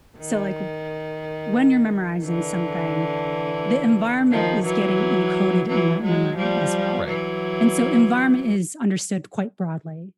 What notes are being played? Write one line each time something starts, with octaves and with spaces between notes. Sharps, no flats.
D#3
D3 E3
D#3 F3
E3 F#3
E3 F#3
F#3 G#3
F3 G3
E3 F#3